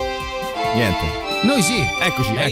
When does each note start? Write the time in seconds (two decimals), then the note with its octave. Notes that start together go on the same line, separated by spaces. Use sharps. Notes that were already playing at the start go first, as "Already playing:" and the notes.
Already playing: C4 G4 C5
0.54 A3 E4 A4 F5
1.24 D4 G4 E6
1.59 D6
1.94 C4 G4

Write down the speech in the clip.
Niente. Noi sì. Eccoci, Ehi.